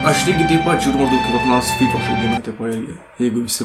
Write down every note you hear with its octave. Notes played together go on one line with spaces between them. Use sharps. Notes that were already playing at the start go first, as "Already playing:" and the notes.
Already playing: D2 C3 G3 G5
C2 C3 F#3 A3
A5
E2 B2 G3 A5
G5